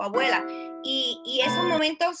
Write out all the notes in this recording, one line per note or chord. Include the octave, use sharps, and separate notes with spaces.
E4 G4 C5 F#5
C3 A3 B3 C4 C#5 B5 A6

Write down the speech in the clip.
abuela y, y, esos momentos